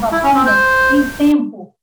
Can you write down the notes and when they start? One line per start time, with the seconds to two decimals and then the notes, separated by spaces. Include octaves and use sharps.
0.12 E4
0.23 C#4
0.35 C4
0.46 C5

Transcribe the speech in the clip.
vacinas em tempo